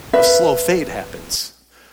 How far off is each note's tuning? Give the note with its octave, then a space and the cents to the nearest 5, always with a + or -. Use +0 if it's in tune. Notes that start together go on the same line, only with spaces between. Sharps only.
B4 +0 E5 +25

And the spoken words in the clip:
a slow fade happens.